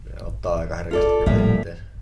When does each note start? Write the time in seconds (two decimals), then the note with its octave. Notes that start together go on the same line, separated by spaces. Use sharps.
0.91 F4 A4 D5
1.26 A#1 A2 G3 A#3 E5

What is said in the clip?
Ja ottaa aika herkästi kyllä itteensä.